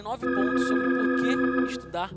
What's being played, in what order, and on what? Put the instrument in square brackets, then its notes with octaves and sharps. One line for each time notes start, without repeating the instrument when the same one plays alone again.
[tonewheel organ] C4 F4 B4 D#6 G#6